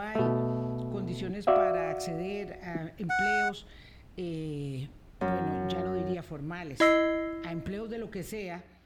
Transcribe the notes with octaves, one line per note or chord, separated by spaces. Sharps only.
B2 A3
F#4 D5 E5 F5
F#5
F#2
E4 D#5 E6 C7